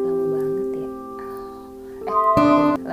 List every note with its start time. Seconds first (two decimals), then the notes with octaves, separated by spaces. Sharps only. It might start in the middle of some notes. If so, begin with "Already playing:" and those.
2.09 E5 C6 D#6
2.37 D4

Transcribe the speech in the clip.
lama banget ya. Eh, iya